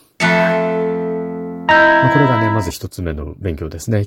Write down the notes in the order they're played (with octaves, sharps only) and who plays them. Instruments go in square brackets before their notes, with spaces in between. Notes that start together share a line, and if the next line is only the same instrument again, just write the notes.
[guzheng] F2 A3 A5 [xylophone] F#6 C#7
[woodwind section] E4 [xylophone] D#5 G6 [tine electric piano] A#5